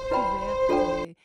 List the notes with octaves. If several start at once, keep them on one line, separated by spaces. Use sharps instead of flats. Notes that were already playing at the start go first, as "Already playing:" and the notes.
Already playing: C5
E4 B4 D5 G5 B5
C5
D4 F4 A4 D5 G5